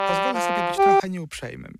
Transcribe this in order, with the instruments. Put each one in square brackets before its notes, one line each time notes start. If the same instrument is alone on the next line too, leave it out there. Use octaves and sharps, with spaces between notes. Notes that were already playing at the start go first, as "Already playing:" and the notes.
Already playing: [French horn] G3
F3
[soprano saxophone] G4